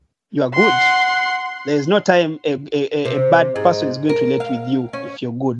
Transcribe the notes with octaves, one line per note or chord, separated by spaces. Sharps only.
F#5 C6
C3
G#2
A#4
F5
C#4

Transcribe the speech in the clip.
you are good. There is no time a, a, a bad person is going to relate with you if you're good.